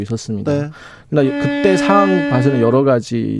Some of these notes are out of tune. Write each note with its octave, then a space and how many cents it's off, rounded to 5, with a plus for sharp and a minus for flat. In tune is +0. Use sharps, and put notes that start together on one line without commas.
D4 -45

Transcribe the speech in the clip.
있었습니다. 네. 그러나 그때 상황 봐서는 여러 가지